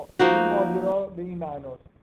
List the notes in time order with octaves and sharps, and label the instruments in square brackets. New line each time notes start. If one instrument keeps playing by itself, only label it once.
[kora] F3 A#3 D#4 F#4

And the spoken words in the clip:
این ماجرا به این معناست